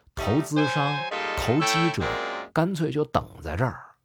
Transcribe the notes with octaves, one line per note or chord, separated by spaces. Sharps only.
G3 A3 D#4
F#3 C5 G#5
A#2 G3 G#3 D#4 F4 A4
A3 E4 A4 C#5 G5
F#2 G#3 A#3 C4 F4 D5